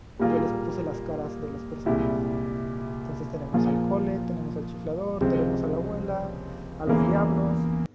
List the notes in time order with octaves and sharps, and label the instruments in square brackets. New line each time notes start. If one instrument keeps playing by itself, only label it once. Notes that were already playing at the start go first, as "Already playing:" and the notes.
[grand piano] A#2 G3 A#3 F4 G#4
C2 A#2 G#3 E4 G4
A#2 F3 A#3 F4 G#4
C#2 C3 F3 G#3 C4
E2 C#3 E3 A#3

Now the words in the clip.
yo les puse las caras de los personajes. Entonces tenemos al cole, tenemos al chiflador, tenemos a la abuela, a los diablos.